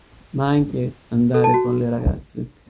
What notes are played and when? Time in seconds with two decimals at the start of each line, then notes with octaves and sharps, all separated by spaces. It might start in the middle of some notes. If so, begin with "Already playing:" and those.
1.34 A4
1.44 A5
1.54 F#4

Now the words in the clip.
ma anche andare con le ragazze,